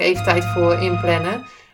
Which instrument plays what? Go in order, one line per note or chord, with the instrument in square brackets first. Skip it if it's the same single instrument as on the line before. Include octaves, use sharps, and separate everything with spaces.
[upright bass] A1 F3 [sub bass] G#2 [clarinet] F5 [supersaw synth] D#6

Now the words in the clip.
even tijd voor inplannen.